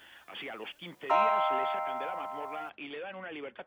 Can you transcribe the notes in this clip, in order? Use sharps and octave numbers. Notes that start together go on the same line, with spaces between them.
D#5 F5 G5 A#5 C6 E6